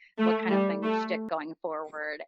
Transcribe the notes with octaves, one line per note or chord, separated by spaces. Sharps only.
A3
G3
A3